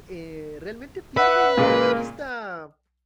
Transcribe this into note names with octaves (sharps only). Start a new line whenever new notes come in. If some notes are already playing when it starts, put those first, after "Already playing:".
B4 E5 F#5
A#2 C#3 G#3 A#3